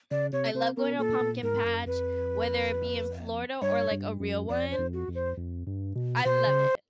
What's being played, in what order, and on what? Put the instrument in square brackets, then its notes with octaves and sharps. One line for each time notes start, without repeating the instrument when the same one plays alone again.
[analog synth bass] C#3 [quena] D5
[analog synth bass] C3 [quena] C#5
[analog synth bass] C3 [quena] C5
[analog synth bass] B2 [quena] A#4
[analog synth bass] A#2 [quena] A4
[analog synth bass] A#2
[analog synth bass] G#2 [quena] A#4
[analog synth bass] F#2
[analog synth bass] F2 [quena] B4
[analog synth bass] G2 [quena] C#5
[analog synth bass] G2
F#2
[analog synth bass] F2 [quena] D5
[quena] C5
[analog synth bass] F2
[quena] F#4
[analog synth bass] F2
[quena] C5
[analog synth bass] F2
G2
B2
[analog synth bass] B2 [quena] C5
[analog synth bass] C#3